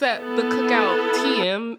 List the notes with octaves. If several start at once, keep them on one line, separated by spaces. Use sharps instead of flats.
B3 E4 A4